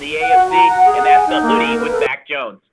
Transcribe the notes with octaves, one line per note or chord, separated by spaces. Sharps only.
F#5
F#4
A#5
F#5
G#4
F#5
G#5
D#4
A#3
A#4
B4
A4